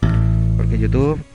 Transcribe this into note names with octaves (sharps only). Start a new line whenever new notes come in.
A1